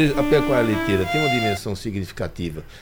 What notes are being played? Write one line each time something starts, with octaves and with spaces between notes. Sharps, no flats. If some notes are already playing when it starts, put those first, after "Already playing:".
D4
E4
F5